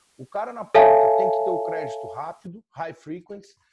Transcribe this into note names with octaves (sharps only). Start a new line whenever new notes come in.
A4 C#5 E5 F5 G#5 A5